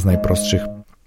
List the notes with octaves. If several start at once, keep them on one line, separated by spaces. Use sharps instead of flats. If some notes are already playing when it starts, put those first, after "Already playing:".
G#2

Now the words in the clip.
z najprostszych,